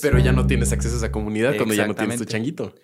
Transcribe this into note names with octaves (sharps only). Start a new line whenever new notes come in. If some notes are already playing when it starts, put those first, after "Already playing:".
C2 C#3 G3